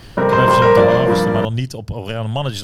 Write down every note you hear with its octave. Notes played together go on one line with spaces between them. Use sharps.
F2 C3 G3 C4 A#4
C5
F2 C3 G3 C4 C5
A#4
G2 F3 A#3 D5
G2 F3 A#3